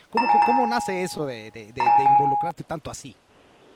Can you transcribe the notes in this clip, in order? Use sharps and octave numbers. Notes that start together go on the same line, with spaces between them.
A#5
G#5
A#5
A#5
G#5
G#5